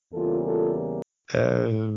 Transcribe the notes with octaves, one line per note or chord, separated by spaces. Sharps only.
E2 C#3 G3 A#3 F4 A4
F4 A4